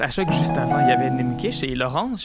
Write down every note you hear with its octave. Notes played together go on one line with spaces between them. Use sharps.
G#5
C#2 C#3 E3 G#3 B3 A5
G#5
F#5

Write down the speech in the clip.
À choc, juste avant, il y avait Nimkish et Laurence.